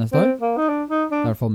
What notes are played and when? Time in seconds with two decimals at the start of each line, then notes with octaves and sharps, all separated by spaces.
0.13 C4
0.41 A#3
0.57 D#4
0.69 D4
0.90 D#4
1.11 D4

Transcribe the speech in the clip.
neste år. Det er i hvert fall